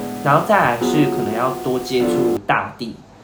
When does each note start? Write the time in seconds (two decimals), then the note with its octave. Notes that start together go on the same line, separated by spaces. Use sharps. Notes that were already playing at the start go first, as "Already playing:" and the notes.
Already playing: A2 G#3 B3 D4
0.81 F#3 B3 F4 G#4
2.00 F3 B3 D4 F4 A4